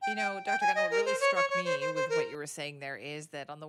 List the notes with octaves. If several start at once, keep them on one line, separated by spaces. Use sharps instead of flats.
G5
G5
G5
G#5
D#5
A#4
C5
C#5
C#5
C#5
C5
C5
C5
A#4